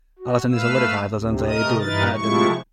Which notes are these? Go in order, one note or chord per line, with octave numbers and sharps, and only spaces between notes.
F#4
A3 B4 F5 E6
D2 C3
C3 A3 A#4 D#5 D#6
G2 E3 D#4 A#4 B4 A6
C3 F3 G#3 A3 E4 C#6